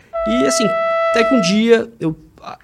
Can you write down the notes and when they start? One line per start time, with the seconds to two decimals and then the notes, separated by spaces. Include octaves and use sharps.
0.16 E5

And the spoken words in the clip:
E assim, até que um dia eu